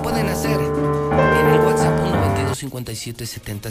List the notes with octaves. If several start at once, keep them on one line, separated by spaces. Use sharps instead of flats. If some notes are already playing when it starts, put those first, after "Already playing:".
Already playing: D#2 D3
D#2
D3
D3
D#2
C5
A#4
D#2 A4
D#2
G2